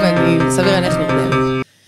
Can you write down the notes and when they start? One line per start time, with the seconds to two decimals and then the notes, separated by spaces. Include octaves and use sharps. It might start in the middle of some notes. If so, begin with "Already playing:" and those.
Already playing: F3 D#4
0.16 C3
0.40 C3
0.63 F3
0.86 D#4
1.09 C3
1.32 C3